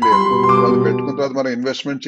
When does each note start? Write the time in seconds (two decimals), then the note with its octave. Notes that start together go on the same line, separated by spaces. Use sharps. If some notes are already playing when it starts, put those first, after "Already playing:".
0.02 B5
0.12 G3 C6
0.31 B2
0.43 C6
0.49 G3 D6
0.68 B2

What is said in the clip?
లేదు. అది పెట్టుకున్న తర్వాత మనం ఇన్వెస్ట్మెంట్